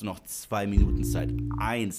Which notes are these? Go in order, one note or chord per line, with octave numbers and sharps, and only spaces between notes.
A#1 F4